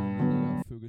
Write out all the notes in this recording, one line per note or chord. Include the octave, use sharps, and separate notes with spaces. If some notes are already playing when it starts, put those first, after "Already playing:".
Already playing: G2
D3 F#3 B3